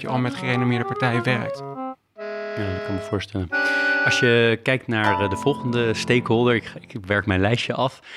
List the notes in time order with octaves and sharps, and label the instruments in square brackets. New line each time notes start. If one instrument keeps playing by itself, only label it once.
[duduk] A3
C#4
F#3
G4
F#4
G4
G#4
F4
G#3
C#5
C#3
C4
[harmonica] G#3 E5
[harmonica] C#4 D4 G4 [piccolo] F#6
[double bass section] F2 C3 A3 [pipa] D5 E5 A5 [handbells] B5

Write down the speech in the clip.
je al met gerenommeerde partijen werkt. Ja, dat kan me voorstellen. Als je kijkt naar eh, de volgende stakeholder, ik, ik werk mijn lijstje af,